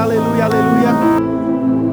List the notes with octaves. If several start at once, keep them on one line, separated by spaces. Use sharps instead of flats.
D#4
F#4
D#4